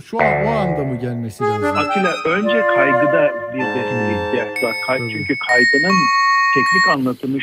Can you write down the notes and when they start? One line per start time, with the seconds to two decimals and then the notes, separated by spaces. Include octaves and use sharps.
0.19 D2
1.41 G#4
1.62 D4
1.75 E6
1.90 G5
2.04 D#6
2.44 F4 D5
3.59 G#2 A5
4.56 C#7
5.49 A#6
5.90 C#6
6.66 A#6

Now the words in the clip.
şu an o anda mı gelmesi lazım? Atilla önce kaygıda bir desteğe ihtiyaç var. Kay- çünkü kaygının teknik anlatımı